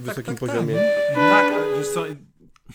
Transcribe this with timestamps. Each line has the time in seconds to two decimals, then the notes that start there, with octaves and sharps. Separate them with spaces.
0.75 D5
1.14 D4 B4
1.53 G#4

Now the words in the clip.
wysokim tak, tak, poziomie. Tak, ale wiesz co,